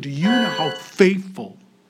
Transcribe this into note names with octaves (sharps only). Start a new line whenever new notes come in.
A3 F#4 A4 C5 B5 F#6 G#6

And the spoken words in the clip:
Do you know how faithful